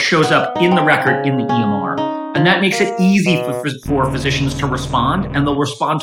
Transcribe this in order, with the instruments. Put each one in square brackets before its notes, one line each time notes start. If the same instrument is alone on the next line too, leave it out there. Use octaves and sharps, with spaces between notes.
[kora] B3
D#4
C4
C#3
C#4
D#4
F3
[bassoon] A#3
B2
[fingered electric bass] D#1 C#3